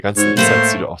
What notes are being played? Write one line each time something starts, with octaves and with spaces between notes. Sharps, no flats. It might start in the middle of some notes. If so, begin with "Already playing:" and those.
G#2 C#5
A2 A3 A#3 C5 C#5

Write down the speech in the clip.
ganzen Insights, die du auch